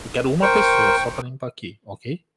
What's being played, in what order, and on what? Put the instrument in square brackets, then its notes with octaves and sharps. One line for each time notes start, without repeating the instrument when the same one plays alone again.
[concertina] A#4 C5 [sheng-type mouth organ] G5 C#6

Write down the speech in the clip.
eu quero uma pessoa só para limpar aqui, ok?